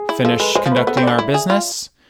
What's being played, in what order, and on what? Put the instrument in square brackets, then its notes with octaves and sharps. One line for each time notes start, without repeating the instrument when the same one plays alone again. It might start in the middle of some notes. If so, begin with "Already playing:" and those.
Already playing: [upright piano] G#4
[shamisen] E4
[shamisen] F3 [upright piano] A4
[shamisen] G#3 [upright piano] B4
[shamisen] G#3 [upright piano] C5
[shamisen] F3
[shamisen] A3 [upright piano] B4
[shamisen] B3 [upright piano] A4
[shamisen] C4
[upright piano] D5
[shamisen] D4
[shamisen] E4 [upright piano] E5
[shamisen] G#4
F4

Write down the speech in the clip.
finish conducting our business.